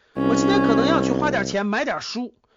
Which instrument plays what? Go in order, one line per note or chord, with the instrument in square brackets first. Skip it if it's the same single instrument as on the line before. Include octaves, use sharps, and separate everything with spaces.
[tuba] C2 [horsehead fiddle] C#4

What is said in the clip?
我今天可能要去花点钱买点书，